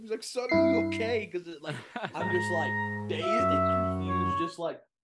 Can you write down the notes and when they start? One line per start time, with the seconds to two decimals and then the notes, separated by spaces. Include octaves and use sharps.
0.49 G2 E4 C7
2.21 G#2 A#5
3.22 F4 E5
3.39 F#2 C#4
4.08 C#5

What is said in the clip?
He's like, "Son, are you okay?" Because like I'm just like dazed and confused, just like